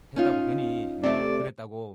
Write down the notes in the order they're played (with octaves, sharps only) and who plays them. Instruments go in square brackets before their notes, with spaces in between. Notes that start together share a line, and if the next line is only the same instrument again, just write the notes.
[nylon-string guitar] C#4 D#4 F4
[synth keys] C3 A3 [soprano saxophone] D5